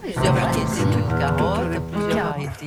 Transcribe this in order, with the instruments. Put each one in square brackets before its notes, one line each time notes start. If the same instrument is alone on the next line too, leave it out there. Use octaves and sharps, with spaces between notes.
[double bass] A1 C3
G2 A#2
E2
G#3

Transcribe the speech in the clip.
Plusieurs des ben, variétés. variétés de carottes, les- plusieurs variétés.